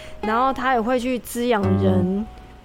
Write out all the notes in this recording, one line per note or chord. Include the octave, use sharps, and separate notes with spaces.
G#4
G2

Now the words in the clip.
然后他也会去滋养人，